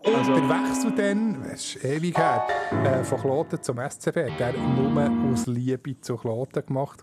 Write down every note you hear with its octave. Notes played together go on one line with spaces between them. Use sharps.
C4 D4 G#4 B4
D5 D#5 F#5 G#5 A5 C#6
G#4 D5 F5 A6 A#6
F#2 A2 C#3 E3
D#3 G4
F#1 F2 G#2 A#3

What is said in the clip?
Und Also- der Wechsel dann, es ist ewig her, äh, von Kloten zum SCB, hat er nur aus Liebe zu Kloten gemacht.